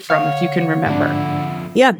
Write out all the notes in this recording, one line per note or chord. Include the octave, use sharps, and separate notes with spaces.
D3 C#5 F5
F2 G#2 D3 D4 E4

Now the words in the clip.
from, if you can remember. Yeah.